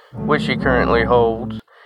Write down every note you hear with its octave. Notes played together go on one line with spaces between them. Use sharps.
C#2 A#2 D#3 F#3 A3
C2 C#3 F3 G3 C4 C#4
A2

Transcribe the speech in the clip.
which she currently holds,